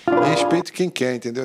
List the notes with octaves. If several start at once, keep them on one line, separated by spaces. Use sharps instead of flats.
D4 F4 G#4 B4